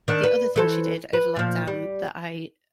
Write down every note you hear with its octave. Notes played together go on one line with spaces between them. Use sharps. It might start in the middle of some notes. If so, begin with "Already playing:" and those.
D#3 D4
B4
E3 A4 C5
B4
A#2 F3
G3